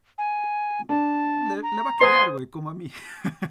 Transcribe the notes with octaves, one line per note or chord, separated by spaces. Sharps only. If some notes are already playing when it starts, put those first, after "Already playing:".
G#5
D4 A5
A#5
B3 C5 G#5 C6 D#6